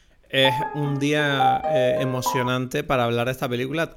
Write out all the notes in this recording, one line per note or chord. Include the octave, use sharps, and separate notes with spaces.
A5
G#4
D4
A4
G5
D#5
C5
B5